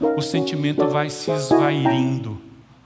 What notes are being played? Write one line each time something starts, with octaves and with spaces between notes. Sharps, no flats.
C#4 D#4 A#4 F5
C#4 F#4
D4 F#4 A4 C#5 D5
G#4 C5 E5
E4 F#4 A4 D#5 G#5
C#4 E4 G5 A5 A#5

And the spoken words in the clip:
o sentimento vai se esvairindo.